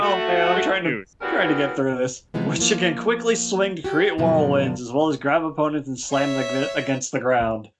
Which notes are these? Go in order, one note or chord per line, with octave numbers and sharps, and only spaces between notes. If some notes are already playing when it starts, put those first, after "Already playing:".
A3 F#4
C#3 E3 G3 B3 F#4 A#4
C3 E3 F3 G#3 B3
F3 A#3
F#4 G4
G2 B2 D3 F3 F#3
C#5 E5